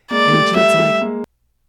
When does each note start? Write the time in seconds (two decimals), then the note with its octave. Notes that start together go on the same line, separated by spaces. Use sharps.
0.11 G#3 A#3 D5
0.33 G3 A3
0.56 G3 A3 E5
0.78 G3 A3
1.01 G#3 A#3